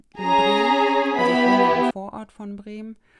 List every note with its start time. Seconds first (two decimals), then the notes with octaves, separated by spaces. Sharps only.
0.21 C#4 G#4 A#5
1.17 B3 E4 G4 B5